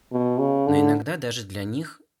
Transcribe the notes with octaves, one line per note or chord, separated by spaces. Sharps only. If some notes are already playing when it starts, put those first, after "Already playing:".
B2
C#3
D3